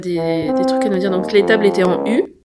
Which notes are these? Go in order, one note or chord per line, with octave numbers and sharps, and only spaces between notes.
E3
C4
D#2
F2
C#2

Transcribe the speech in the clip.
des, des, trucs à nous dire? Donc les tables étaient en U.